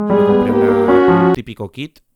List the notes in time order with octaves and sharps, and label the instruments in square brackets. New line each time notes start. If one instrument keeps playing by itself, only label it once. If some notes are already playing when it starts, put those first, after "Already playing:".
Already playing: [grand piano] G#3
[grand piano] G3 [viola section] G#4
[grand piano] B3
[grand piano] A#3 [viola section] G4
[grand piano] A#3
[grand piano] C#4 [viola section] F#4
[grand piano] F3